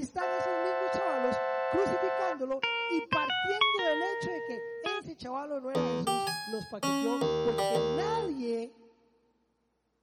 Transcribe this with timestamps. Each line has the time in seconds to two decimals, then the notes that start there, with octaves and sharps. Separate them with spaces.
0.20 C5 E5 F#5 A5
2.63 A#4
3.13 C5
3.30 F#5
3.61 C#6
3.79 A#4
4.86 G#4
5.75 E2
6.07 G4
6.27 G#5
6.83 C#4
7.21 D#2
7.58 G3
7.75 D#2